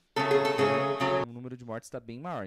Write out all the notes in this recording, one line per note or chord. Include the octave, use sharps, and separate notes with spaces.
C#3 F#3 A3 A4
G#4
A4
C#3 F#3 A3 G#4
C#3 F#3 A3